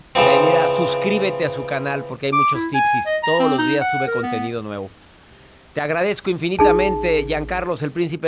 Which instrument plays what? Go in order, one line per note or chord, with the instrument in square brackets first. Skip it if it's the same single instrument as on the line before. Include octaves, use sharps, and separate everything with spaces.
[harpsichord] C#3 E3 F3 C4
[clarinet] D6
E4
G#5
D#5
A#5
C4
D#4
F#5
A#4
B3
[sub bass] A1 [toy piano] D#4 G#4 A5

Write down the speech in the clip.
Eh, mira, suscríbete a su canal porque hay muchos tips y todos los días sube contenido nuevo. Te agradezco infinitamente, Giancarlos, el príncipe